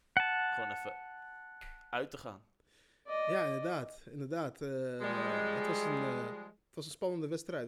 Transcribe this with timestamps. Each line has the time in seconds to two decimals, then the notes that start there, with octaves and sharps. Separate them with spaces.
0.17 F#5 A5
3.07 D5 D#5
5.01 F3 G3 G#3